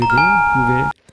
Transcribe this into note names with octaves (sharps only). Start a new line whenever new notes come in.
A#5
F6
G#5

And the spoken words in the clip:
aider, vous pouvez